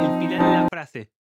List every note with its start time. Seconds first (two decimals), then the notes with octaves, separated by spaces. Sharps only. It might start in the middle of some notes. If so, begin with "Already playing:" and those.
Already playing: F3 C4 D#4
0.38 F3 C4 D#4